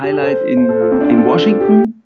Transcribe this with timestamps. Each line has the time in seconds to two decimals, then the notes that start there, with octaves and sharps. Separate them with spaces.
0.03 G4
0.12 A4
0.22 C5
0.57 C5
0.69 A4
0.80 F4
0.92 C4
1.00 D4
1.09 F4
1.17 A4
1.60 G4